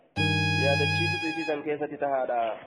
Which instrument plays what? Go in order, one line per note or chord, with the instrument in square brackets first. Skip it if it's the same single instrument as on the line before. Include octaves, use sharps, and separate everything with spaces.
[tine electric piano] G2 D#3 [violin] G#5